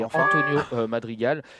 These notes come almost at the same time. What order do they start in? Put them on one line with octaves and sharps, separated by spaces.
C#5 D5 G4